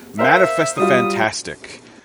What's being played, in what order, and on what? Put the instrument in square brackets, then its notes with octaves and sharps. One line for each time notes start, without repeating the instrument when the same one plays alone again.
[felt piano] A#4 C5 F5 [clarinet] E5
[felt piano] F#3 G3 F4 [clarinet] D#6